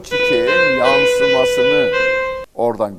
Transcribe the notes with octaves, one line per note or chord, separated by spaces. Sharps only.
B4
C5
B4
B4
B4
C5